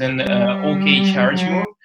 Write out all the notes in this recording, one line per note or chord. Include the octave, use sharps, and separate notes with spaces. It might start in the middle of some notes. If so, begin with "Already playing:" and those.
G3
F#3